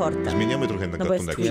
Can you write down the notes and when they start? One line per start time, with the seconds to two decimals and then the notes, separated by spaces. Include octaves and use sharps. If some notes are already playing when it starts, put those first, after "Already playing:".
Already playing: F2 E3 G3
0.30 E4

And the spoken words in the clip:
tortem. zmieniamy trochę na No bo jest gatunek, twist.